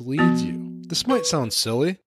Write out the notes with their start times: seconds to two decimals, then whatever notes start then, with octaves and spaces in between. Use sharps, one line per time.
0.18 F3 B3 F#4
1.10 B4 C#6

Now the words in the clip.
leads you. This might sound silly,